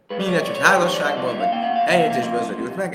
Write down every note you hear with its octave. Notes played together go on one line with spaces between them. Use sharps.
G#3 B4
D5
C#2 C#5
C3 D5
C#5
G3 B4
C5
D#3 C#5
D5
C2
D#5
F3 D5
E5
A#2
F5
A#3 G5
F#5
A#2
F5
C#3 F#5
E5
A#3
F5
F3 D#5
F#2
C3